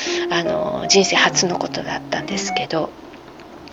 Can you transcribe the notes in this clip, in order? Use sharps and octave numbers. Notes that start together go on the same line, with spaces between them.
F4
D#5
F5
C4
D3
C#3
D#4
G3
F#5